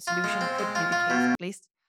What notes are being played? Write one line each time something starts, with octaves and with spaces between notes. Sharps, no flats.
F4
G#3
C4
G#3
F4
F4
B2